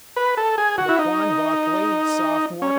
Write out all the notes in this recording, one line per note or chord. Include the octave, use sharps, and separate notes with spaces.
B4
A4
G#4
F#4
E4
D#4
C#4